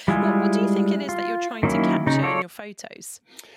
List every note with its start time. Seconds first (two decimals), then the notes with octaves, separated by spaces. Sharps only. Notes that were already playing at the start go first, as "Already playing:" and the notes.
0.08 G3 G#3 E4 F4 G#5
1.09 F4
1.63 D#3 F#3 A#3 C#4 E4
2.06 C#3 D#4
2.23 F4 A4 C#5 D5